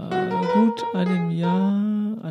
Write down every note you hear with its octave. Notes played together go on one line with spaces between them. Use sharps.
F#4
A#4
B4
A#4
A#4
G#4
A#4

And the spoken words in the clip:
gut einem Jahr,